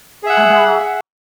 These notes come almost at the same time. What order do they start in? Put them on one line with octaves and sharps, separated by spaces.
G#4 E5 F#5